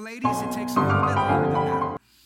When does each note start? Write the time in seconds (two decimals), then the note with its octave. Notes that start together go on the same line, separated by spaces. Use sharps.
0.24 B1 B2 G#5 C6
0.76 G#1 G2 D3 C6 D#6
0.90 D6 F6
1.02 C6 D#6
1.16 G5 B5
1.29 F1 D#2 D3 F3 F5 G#5
1.55 G5 B5
1.72 B5
1.81 C6